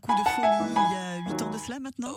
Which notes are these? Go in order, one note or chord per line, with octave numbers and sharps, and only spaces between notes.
G#5 B5
F#5 A5
E5 G#5
G#2 E3
G#5 B5
D#2 D#3 F#3